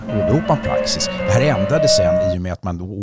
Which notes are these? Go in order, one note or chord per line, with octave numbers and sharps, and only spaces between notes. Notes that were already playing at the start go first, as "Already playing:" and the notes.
Already playing: A2 G#3
D#5
E5
D5
C5
D5
C#5
B2 F#3 C#5
C5
C#5
D5
D#5